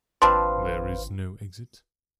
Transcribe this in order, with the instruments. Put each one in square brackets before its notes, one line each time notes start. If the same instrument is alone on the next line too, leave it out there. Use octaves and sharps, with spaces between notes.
[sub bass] G#1 [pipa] F3 C4 D4 [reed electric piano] B4 C5 F5 [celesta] C6